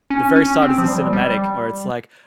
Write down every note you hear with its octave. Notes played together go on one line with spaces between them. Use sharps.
C#4
C#4
C4
F3
G3
G3